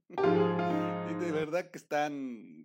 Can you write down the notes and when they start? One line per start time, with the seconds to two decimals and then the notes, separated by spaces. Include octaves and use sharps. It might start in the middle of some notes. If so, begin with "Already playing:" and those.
0.18 G4
0.23 G#2 F3 G#3 F4
0.35 G#4
0.59 F4
0.70 D#4